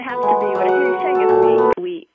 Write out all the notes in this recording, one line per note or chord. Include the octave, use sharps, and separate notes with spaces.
B3
G#3
F#5
F#3
F#5
F#4
C#6
A4
A#2
A3
B3